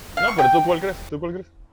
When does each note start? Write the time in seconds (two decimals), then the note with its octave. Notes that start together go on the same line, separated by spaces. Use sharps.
0.17 F5
0.28 C#6
0.39 G5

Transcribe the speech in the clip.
No, pero ¿tú cuál crees? ¿Tú cuál crees?